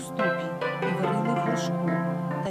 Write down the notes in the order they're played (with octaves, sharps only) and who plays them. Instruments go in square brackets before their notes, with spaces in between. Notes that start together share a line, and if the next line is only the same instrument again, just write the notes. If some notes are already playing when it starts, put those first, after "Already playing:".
Already playing: [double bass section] D3 F3 C4
[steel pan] C5 E5
B4 D5
G4 B4
F4 A4
F4
F4
E4
E4
D4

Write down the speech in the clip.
ступі, і варили в горшку, та